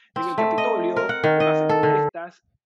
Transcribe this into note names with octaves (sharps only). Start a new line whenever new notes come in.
C4
A3
D#5
A#4
F#5
D#3
D#5
A4
D3